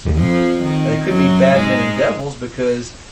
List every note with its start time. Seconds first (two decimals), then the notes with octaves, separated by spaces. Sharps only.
0.18 F2 F3
0.63 D#3
1.08 F#2 F#3
1.53 G#2 G#3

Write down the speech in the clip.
Mhm. Uh, they couldn't be bad men and devils because